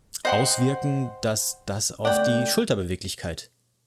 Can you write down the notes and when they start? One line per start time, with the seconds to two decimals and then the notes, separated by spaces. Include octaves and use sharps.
0.25 C5 D#5 F#5 G5 C6
2.05 C#2 A3 D5 F#5 G5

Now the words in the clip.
auswirken, dass das auf die Schulterbeweglichkeit